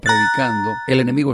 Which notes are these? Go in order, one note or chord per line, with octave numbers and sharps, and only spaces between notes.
A#5 F#6 A6